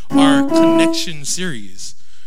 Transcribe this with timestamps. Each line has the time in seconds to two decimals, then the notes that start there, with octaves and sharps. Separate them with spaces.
0.12 C#4
0.51 E4